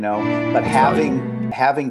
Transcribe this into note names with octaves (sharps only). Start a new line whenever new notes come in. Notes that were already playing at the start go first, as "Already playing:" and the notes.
A#2 D4 E4 D5
D#3 A3 A#3 F#4 A#4
B2 G3 A3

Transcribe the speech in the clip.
know but That's having valuable. having